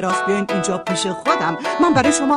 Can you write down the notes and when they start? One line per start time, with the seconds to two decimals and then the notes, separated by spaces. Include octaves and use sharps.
0.09 B2 A3 F#4
0.49 B2 B3 E4
0.87 A3 E4 A4
1.25 E3 D4 F#4 B4
1.64 F#3 A3 D4
2.04 E3 B3 E4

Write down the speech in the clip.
راست بیاین اینجا پیش خودم. من برای شما